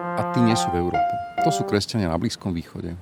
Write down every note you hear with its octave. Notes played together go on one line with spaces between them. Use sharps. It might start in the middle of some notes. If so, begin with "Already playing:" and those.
Already playing: F3
G5
F5
G3 F5